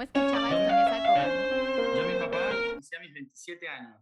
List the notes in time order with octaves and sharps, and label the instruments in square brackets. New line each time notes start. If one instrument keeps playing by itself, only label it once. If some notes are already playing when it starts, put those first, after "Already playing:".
[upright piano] C#4 [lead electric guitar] C#5
[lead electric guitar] D5
D#5
F5
E5
F5
[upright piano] D4 [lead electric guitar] C#5
[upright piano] C#4 [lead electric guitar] C5
[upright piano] C4
A#3
[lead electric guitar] C5
A#4